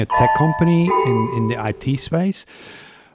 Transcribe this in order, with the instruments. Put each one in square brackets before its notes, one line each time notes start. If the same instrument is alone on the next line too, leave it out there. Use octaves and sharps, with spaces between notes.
[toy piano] D#5 F5 A5 B5 C#6
F#4 G4 A4 G5 B5